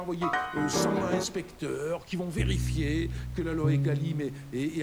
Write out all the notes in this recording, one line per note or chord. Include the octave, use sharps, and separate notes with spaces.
F5 B5 C#6 D#6 E6
F#5 C6 D6 F#6 G6 A#6
C2
D3 E3 F#3 G3 A#3
E2 A#2
D#1 F#3 A3
B1
C#3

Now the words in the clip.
envoyer 100 euh, inspecteurs qui vont vérifier que la loi Egalim est, est